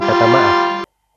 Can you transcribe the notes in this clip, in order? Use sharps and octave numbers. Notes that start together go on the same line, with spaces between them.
G3 F4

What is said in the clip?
kata maaf.